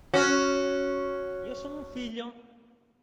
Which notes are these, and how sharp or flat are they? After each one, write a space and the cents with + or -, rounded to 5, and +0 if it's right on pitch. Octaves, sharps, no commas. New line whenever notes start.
C#4 +0 F#4 +0